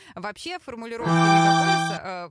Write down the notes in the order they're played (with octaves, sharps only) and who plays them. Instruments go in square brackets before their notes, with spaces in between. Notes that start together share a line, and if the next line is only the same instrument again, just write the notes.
[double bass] E3 [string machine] G5 D6